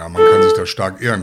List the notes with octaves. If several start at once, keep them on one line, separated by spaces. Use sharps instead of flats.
A4